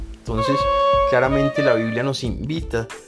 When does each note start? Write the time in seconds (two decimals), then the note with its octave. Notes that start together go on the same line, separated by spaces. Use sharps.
0.38 C#5
0.45 C5
0.52 C#5
1.32 D#5
1.56 D5